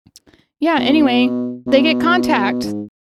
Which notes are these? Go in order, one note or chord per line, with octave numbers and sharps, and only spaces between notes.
B2
B2
G#2